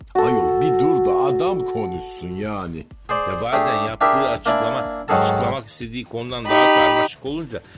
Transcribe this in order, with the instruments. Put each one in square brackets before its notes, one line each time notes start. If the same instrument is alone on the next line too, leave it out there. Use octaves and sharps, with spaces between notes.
[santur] F#4 A4
[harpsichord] G#4 C5 D5
A3 D4 G4 G#4
D4 E4 G4 G#4 A#4 E5
A#3 D4 E4 D5 G#5
G#2 D#3 F#3 G#4 A4 A5
[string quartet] D#4 G4 B5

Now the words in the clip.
Ayol bir dur da adam konuşsun yani. Ya bazen yaptığı açıklama açıklamak istediği konudan daha karmaşık olunca